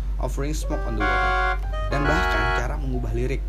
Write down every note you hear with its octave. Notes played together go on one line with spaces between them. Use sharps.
G4
F#4 C#5 F5 F#5 C6 D6
D#5
F4 G#4 C#5 G#5
F#4 A#4 E5 G#5 F#6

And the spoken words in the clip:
Offering Smoke on the Water. Dan bahkan cara mengubah lirik.